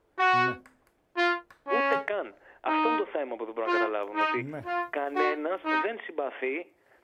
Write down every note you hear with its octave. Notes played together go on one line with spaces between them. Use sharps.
F#4
F4
C#4
D#4
F4
D#4
F4
F#4
D#4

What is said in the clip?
Ναι. Ούτε καν. Αυτό είναι το θέμα που δεν μπορούν να καταλάβουν. Ότι Ναι. κανένας δεν συμπαθεί